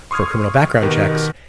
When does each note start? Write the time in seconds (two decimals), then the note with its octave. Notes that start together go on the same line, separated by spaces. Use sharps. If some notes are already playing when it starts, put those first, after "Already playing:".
0.11 C6 C#6 D#6 F6 G#6
0.82 B2 D#3 D#4 G4 A#4 B4